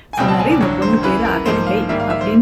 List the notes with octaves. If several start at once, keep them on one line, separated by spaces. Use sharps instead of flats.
G#5
C#2 B2 G3 C4 G5
A5
G#5
D5
A1 G2 D3 F#3 C#5
C5
E2 C#3 E3 B4
A#4
G#2 F3 A#3 C5
F5
G#2 D#3 G3 A#3 E5
F5
E5
C5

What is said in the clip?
சொன்னாரு இந்த பொண்ணு பேரு அகலிகை அப்படின்னு